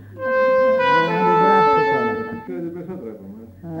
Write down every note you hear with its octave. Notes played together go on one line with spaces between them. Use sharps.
C5
B4
A4